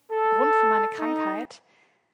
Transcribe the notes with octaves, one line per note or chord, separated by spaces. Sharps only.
A4
D#4